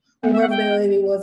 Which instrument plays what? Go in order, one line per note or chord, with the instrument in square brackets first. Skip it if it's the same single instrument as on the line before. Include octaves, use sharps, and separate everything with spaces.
[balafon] B3 [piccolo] F#5
[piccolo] E5
F#5
G5